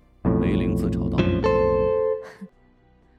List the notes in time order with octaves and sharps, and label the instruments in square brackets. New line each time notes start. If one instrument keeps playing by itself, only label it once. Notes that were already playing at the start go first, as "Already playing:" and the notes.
[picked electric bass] B1 F2 A2
[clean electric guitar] F#2 F3
A4 C5